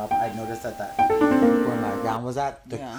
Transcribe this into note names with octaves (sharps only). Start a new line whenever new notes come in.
G5
G5
A4
D4
C4
A#3